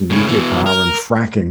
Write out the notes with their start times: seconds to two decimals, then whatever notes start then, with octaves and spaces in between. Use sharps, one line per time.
0.10 A2 C#3
0.28 B2 E3
0.66 A#4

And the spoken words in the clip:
and nuclear power and fracking.